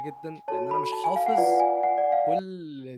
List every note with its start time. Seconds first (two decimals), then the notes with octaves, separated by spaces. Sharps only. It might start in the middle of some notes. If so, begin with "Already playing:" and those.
Already playing: G#5
0.48 F#4 A4 C#5 A5
0.71 B5
0.92 A5
1.04 G#5
1.16 F5
1.26 F#5
1.37 F4 B4 D5 F#5
1.60 G#5
1.83 F#5
1.98 D5
2.12 F5